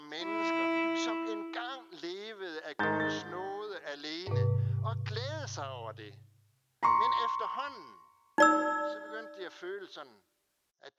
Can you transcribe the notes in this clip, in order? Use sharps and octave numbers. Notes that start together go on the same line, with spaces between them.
E4
G#2 D#3 A#5 G6 A6
A6
G#2 C3
A#5 C6 C#6
D#4 D5 E6